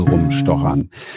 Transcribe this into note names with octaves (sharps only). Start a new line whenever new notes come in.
C#3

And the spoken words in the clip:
rumstochern.